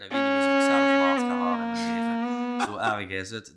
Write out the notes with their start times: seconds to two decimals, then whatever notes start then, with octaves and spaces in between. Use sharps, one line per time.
0.12 C#4
1.18 B3
1.53 A#3
2.23 B3